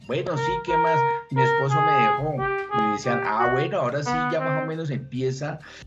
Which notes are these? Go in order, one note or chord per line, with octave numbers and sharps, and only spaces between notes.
A#4
A#4
A#4
G#4
G4
G#4
G4
F#4
B3
C4